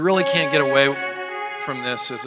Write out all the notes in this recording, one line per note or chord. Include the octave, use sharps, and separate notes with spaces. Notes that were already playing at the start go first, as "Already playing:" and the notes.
C#4 C#5
F#4
G#4
G#4